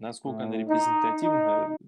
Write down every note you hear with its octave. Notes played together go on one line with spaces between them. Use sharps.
A2
D#4
D#4